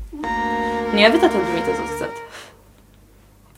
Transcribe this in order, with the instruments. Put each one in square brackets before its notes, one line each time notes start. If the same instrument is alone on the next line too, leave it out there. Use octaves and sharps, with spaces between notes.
[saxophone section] D2 A#3 [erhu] A#5
[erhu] A#4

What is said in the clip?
אני אוהבת את התדמית הזאת קצת.